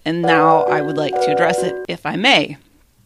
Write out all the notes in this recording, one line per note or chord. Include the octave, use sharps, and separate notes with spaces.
B4 D5 F#5
F#4
B4 D5 F#5
F#4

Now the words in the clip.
And now I would like to address it, if I may.